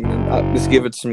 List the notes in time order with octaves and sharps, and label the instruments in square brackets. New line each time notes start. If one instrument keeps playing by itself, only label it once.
[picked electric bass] F#1